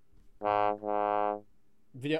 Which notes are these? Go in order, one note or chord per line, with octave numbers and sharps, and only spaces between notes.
G#2
G#2